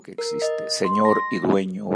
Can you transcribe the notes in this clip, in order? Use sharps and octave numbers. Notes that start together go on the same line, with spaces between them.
A#4
D#5
C6
A#6